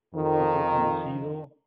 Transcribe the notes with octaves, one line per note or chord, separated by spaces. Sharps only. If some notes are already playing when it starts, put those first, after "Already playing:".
F2 D#3